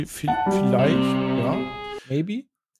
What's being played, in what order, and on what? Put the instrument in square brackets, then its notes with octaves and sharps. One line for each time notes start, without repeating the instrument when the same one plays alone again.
[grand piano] F#5 A5
G3
[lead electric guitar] C3
G#4